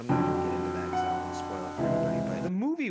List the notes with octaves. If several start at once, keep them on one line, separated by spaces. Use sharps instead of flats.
F2 D3 F#3 G5
F#5
C#2 C3 E3 G#3 E5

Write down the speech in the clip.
I'm not going to get into that because I don't want to spoil it for anybody. But the movie